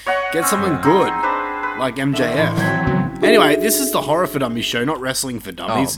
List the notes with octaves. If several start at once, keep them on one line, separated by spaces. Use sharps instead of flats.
C#5 D#5 F#5 C#6
C4 C#4
C4 D#4 G#4
C4 D4 B4 C5
B4
D3 D#3 E5
A1 E4
D#3 E3 F#3 C4 G6 G#6 B6
G#1 C#3 B3
D4 D#4 F#4 G#4 A4 E5